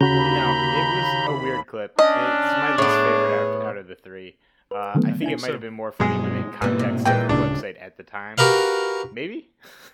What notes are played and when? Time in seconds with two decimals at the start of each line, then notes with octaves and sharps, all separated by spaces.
0.01 D#2 C#3 F#4 A#5 B5 G6
1.99 C#4 D4 D#5
2.78 A2 B3 G#4
4.71 B4
4.95 D3 D#3 F#3 A3 B3
5.22 D4 E4 G#5
6.00 G2 B2 F#3 G#3 G#4
6.62 G#2 B2 E3 G3 A#3
6.79 C3
7.05 A#2 E3 G#3 G5
7.29 D1 C#3 D4
8.38 F#4 G4 A#4 B4 F5